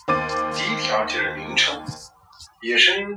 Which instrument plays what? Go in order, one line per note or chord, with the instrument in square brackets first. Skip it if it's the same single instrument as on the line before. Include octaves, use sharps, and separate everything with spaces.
[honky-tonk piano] D#2 C5 D6 A6 D#7